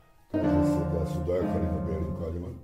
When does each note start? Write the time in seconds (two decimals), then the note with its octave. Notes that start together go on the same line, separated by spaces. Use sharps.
0.34 D#4
0.43 D#2 D3 F3 D4
1.40 F#2 C#3 F3 G#3 D#4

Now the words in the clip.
Kaže se da su dojahali na belim koljima.